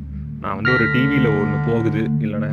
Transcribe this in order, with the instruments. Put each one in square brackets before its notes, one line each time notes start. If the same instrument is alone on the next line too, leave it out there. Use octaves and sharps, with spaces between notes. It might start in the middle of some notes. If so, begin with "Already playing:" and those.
[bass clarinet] D3 [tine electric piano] F6 A#6 B6